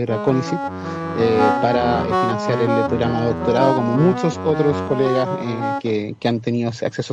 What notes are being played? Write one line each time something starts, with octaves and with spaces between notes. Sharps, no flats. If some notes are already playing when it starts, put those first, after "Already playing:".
G#3
E3
C#4
F#2
E3
F#2
B3
C#4
B2
E2
F#3
F#4
G#3
B2
C#4
E2
D#3
E2
F#3
D#4
G#3
B2
B3
F#2
D#3
F#2
G#3
F#4
F#3
B2
C#4